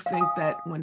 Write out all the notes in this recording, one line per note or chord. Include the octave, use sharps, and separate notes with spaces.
F5
G#5
D#6